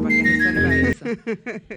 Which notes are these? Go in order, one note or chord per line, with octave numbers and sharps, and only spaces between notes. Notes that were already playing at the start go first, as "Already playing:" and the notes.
Already playing: D#2 G#3
C7
D#3 A#6
G#6
F1 G#6
A#6